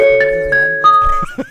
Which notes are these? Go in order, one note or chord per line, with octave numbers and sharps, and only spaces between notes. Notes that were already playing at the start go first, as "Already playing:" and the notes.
Already playing: F#4 A4 C#5 C#7
A6
G#6
D#6